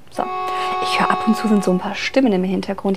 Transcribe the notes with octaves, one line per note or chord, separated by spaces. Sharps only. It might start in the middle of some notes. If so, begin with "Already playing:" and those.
F#4 G#4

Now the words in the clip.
So, ich höre ab und zu sind so ein paar Stimmen im Hintergrund.